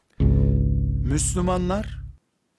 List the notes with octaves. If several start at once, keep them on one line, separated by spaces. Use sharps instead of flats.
G#1 C#2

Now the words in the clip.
Müslümanlar